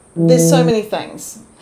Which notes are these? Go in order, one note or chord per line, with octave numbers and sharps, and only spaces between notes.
E3